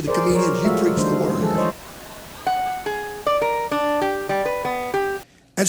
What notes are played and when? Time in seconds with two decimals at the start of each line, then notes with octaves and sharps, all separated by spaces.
0.07 G#4 A#4 C5 D5
0.30 F3 F#3 A#4 C#5
0.65 G#3 A3 F4 F#4 E5
0.97 D#3 G3 A3 D4 C5
1.39 E3 F3 G#3 G#4 A4
1.57 C5 C#5 D#5
2.47 F#5
2.86 G#4
3.27 D5
3.42 A#4
3.71 D4
4.02 G4
4.29 G3
4.45 B4
4.65 B3
4.94 G4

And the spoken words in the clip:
the comedians, you preach the word. And